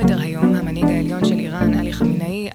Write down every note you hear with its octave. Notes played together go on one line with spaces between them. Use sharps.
C#3 F#3 A#3
F#3 B3 D4
E3 G#3 B3 D4
C#3 F#3 A3 D4
A#2 F3 A3 D4
D3 F#3 A#3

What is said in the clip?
יותר היום, המנהיג העליון של איראן, עלי חמינאי,